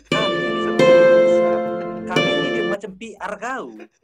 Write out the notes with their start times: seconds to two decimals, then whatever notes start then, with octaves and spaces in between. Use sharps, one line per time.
0.12 A4 D5
0.29 F3
0.46 A3
0.62 F4
0.79 A4 C5
0.96 F3
1.14 A3
1.30 F4
1.48 A4
1.66 F3
1.82 A3
1.99 F4
2.16 A4 D5
2.33 F3
2.50 A3